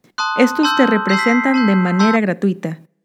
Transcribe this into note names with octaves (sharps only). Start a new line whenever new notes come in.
A5 C6 D#6 F#6
A5 C6 E6 G6
A5 C6 E6 G6 C7
B6
C7
A5 C6 E6 G6
A5 C6 E6 G6